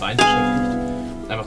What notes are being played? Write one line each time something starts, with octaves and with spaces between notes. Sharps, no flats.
C2 B3 G#4 F5 G#5